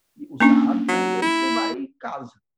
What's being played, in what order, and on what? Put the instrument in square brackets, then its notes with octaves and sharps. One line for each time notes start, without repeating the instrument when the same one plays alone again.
[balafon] A#3 C#4 D4
[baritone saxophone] F#3
E4